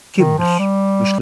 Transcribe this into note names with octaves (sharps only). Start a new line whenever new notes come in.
D#3
F3
G3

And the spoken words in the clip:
كبر مش